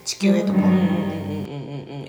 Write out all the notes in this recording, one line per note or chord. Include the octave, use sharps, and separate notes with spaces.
G3
G#3
G2 D#3 F#3
F#3